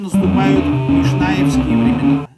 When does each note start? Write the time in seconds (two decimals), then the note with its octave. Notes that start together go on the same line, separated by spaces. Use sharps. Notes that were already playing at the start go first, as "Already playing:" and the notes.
0.14 G3
0.23 F2 F#3
0.34 B3
0.40 D3
0.45 C#4
0.55 E2 D4
0.72 C3
0.88 E2 C#4
1.05 C3 D4
1.20 D#2 D4
1.37 D3 C#4
1.53 C2 C4
1.70 A#2 A#3
1.86 D#2 B3
2.02 D3 C#4